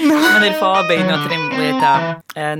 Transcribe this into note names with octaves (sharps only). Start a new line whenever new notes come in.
F#5
D#4
D#5
F#3
D3
B4
C4
A#5
E3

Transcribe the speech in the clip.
No. Man ir fobija no trim lietām eh,-